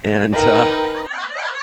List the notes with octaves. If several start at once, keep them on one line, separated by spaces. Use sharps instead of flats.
D#4 A#4 B4 G5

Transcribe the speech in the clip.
and, uh,